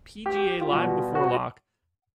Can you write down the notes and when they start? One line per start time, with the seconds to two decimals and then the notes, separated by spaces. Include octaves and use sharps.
0.26 G4
0.61 F4
0.71 B2 G3 F#4
1.15 F#4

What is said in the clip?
PGA Live before lock.